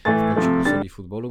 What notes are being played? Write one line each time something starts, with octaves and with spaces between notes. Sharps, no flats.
A2 E3 A3 A6
C3 F3 A3
D3 G3 A6